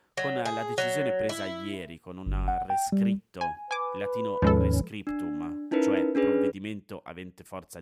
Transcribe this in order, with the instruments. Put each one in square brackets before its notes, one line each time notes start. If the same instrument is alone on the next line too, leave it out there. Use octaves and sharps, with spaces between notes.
[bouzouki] F#3
G#4
F#3
E4
[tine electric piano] G1
F#5
G5
G3
[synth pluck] G#5
[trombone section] B4 [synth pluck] G#5 D6
[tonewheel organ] D#2 G#2 C#4 [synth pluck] F3 G#3 A4
[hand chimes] D4
C#4 D#4 E4 A#4 B4
C#4 D4 G#4 B4